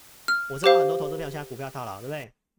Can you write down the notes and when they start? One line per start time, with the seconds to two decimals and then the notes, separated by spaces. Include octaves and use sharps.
0.28 F6
0.64 G4 C5 F5